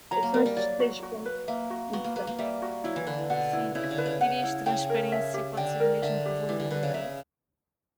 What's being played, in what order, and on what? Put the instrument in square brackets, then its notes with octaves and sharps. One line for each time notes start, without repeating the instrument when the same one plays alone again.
[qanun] F#3 [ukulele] A#5
[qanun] A#3
[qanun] G3 [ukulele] A#4
[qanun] G3
[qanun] F#3 [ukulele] D5
[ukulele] F#4
F#4
B4
[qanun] A#3 [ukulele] E5
[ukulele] F#4
[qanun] B3 [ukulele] F#4
[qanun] A#3
[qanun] A#3 [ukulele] B4
[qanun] A#3
[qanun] G3 [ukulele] E5
[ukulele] F#4
[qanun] F#3 [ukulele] E4
[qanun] E3
[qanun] D3 [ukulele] B4
[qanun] B2 [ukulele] F#5
[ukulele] E4
[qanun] C#3 [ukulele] E4
[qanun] D3
[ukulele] B4
[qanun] C#3
[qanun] C#3 [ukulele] F#5
[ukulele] E4
[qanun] C#3 [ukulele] G5
[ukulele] A#4
E5
G4
[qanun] D3 [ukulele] G5
[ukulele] A#4
[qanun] D3 [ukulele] E5
[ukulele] G4
[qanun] E3 [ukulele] G4
[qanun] D3
[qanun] D3 [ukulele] B4
[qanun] C#3
[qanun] C#3 [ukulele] E5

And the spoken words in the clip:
são estes três pontos importantes. Sim. Dirias que transparência pode ser o mesmo que vulnerabilidade?